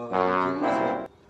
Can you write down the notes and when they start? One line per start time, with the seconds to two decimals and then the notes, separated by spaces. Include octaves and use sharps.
0.11 F#2
0.61 C2 F#2 A#2 C4 E4